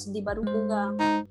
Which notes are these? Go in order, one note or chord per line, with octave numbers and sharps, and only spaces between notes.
G#3 C5
D#4